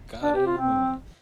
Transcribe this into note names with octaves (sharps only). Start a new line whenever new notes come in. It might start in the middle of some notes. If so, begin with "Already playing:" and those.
D4
G4
F4
C4